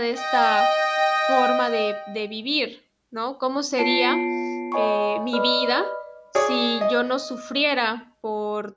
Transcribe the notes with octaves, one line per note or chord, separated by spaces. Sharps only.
D#5 G5
B3 F4 C#5 A5 C7 D7
C#5 D#5 G#5 B5 C#6
B4 D5 D#5 B5 F6
G#4 C#5 D5
D#5